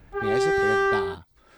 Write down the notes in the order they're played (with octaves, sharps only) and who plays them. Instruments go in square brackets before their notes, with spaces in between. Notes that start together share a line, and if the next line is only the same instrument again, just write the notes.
[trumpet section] G4